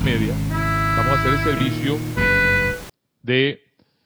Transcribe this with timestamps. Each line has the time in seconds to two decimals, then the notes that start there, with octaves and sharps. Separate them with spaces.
0.01 G#1 C#3
0.51 E4
1.56 A#2 D#3
2.17 F#1 D2 G2 B4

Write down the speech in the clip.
media, vamos a hacer el servicio de